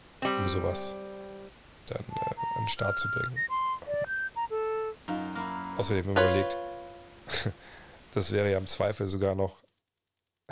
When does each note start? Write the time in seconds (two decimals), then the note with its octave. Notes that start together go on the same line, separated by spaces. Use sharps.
0.22 G3 C4
2.11 A5
2.38 A#5
2.78 F6
3.36 A#6
3.50 C6
3.87 D5
4.07 G6
4.36 A#5
4.50 A4
5.08 F#2 D#4 F4
5.35 A#3 E4 F6
6.16 F4 B4 C#5